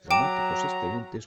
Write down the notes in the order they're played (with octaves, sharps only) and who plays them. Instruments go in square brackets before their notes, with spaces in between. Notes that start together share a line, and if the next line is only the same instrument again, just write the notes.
[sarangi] F#3 [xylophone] G5 D6 E7 [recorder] A#5